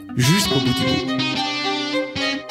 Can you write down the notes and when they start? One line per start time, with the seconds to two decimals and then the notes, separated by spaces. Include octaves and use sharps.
0.23 E4
0.45 F#4
0.66 F#4
0.87 F#4
1.19 D#4
1.35 D4
2.16 C#4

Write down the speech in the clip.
jusqu'au bout du bout.